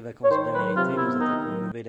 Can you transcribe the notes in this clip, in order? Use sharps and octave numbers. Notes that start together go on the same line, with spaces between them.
C#5
D#3 C5
F#3 B4
C3 F4
B3 E4
D#3 D#4
F#3